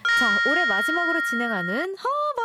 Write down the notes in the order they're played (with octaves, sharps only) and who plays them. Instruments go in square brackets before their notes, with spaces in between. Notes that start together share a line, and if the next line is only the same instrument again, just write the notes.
[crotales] F6 A#6